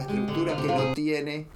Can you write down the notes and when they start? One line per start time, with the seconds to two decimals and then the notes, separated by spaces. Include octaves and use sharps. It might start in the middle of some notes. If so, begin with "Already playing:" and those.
Already playing: G4
0.08 G#3
0.28 D3
0.48 C3 F4
0.58 G4
0.68 C3 F4
0.78 G#4